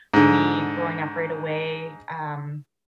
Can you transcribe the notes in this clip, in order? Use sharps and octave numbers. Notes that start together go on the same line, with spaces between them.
G#2 D3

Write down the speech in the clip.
we growing up right away um,